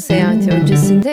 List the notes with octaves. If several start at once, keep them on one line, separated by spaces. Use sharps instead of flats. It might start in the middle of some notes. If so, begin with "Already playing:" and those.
E3
G3
A3
G3
E3
D3
D3
G3